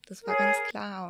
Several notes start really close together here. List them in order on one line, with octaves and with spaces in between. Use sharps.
A#4 G#4 C#5